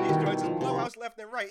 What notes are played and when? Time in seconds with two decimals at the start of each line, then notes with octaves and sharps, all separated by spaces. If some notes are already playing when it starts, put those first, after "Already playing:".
Already playing: B2 G3 E4 F#4
0.09 D#3
0.26 D#3
0.44 F3
0.61 C3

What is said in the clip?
These joints is blowouts left and right.